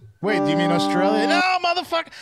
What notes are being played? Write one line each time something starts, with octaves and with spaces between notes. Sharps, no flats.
G3 D4 G4